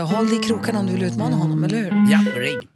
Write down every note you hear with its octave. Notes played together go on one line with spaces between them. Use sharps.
A3
G2
A#2
D#3
G#3
B4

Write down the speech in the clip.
håll dig i krokarna om du vill utmana honom, eller hur? Ja, ring.